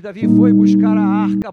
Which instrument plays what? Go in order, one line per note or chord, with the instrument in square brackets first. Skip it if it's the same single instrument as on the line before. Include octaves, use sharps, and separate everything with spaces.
[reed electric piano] A#2 G3 A#3 D#4